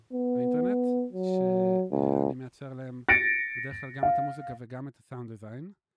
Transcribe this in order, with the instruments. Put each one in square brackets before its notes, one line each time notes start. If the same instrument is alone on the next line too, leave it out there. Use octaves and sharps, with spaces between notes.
[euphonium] B3
F#3
C#2
[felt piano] A6 A#6 C#7 D7
F5